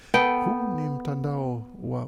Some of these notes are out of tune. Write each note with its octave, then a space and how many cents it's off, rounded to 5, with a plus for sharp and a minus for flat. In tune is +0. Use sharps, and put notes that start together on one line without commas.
B3 +0 A4 +0 G5 -10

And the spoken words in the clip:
Huu ni mtandao wa